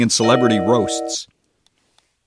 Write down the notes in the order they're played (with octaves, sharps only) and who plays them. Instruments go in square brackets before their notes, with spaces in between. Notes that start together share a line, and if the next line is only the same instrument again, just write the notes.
[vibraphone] E4 A#4 D5 D#5 F#5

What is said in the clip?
in celebrity roasts.